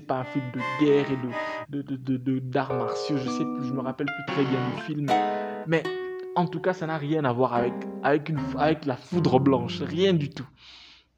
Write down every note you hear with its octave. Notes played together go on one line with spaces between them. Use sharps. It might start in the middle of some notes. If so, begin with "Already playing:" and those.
D4
D4 F#4 C5 A5 C6
G#3 D#4 E4 F#4 G4
D4 D#4 G4 D#5 G#5 B5
G#4 A#4 C5 D5 F#5 D6
B3 D#4 D6
F5
D2 F#3 C4 F4 C#5
F#4
A3 F4 G6
G#3 A3 B3 D#4 G#4 F#5
F#4
G3 G#3 A#3 C4 G#4
D#2 C#3 C4 A#5
G2 F3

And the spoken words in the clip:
pas, un film de guerre et de, d'arts martiaux. Je sais plus, je me rappelle plus très bien du film. Mais en tout cas, ça n'a rien à voir avec, avec, une, avec la foudre blanche. Rien du tout.